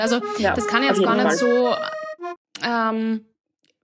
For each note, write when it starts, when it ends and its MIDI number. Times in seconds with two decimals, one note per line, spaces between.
0.06 0.15 72
0.20 0.37 68
0.39 0.57 41
0.57 0.99 68
1.03 1.32 56
1.36 1.60 73
1.62 2.12 75
2.21 2.32 65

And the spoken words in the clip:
Also ja, das kann jetzt gar nicht Fall. so ähm,